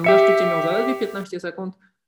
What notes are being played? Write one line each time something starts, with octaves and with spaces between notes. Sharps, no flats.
G4 E5 C#7